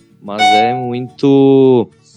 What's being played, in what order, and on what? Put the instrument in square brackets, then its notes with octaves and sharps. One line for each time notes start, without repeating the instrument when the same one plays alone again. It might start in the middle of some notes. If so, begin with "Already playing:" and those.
[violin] F#5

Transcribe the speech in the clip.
mas é muito.